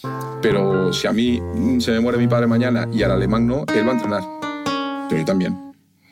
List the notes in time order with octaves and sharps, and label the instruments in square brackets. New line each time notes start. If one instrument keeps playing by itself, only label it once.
[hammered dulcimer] A2 C4 [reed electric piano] C3
[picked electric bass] C#3 D4 [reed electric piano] E3 G3 A#3
[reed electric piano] D2 G4 F6 [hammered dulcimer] G#3
[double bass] F2
B2
A#2
B1
[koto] D#4
D4
C#4